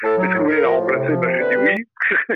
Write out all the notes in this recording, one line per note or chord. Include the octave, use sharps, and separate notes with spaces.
A2 A4
F#3
A2
A2 A#4
F3
A2
C3
F3
C3
D3 B4
G3